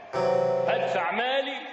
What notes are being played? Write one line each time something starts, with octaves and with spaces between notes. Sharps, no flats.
C3 E3 F#3